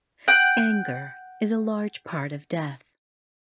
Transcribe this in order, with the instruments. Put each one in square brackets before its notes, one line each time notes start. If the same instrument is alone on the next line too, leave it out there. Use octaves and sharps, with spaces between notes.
[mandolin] F#5 G5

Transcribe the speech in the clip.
Anger is a large part of death.